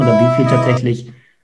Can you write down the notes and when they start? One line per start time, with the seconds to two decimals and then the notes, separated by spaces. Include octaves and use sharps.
0.01 E4 E5
0.32 E4
0.46 D#5
0.61 A#3